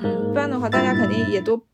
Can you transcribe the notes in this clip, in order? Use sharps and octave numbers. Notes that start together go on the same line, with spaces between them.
G#2 A#3
G2 A#2 E4 E5 A6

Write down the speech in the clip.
嗯。一般的话，大家肯定也都。